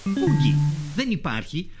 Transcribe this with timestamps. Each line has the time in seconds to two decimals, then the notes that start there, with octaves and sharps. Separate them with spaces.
0.06 G3
0.17 C#4
0.27 D3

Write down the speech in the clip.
Κούγκι. Mm. Δεν υπάρχει.